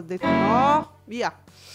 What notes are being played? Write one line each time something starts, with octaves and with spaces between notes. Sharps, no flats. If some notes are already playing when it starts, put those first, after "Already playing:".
F#2 D3 G3 A#3 C#4 E4